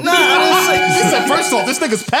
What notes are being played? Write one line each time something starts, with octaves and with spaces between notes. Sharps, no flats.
F#4 F#5 G#5 F#6 D7 F#7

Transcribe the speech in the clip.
Nah, I didn't say. He said, first off, this nigga's pecs.